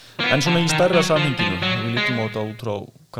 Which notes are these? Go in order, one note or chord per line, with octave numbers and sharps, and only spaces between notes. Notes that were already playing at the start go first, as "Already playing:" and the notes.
A#3
B3
D3
D#3
F#3
F3
F3
F#3
G#3